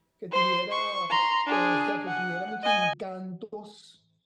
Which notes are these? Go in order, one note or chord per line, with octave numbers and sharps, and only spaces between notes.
C5 C6
C#6
A#5 C6
D4 G#4
F#5
D#5 G#5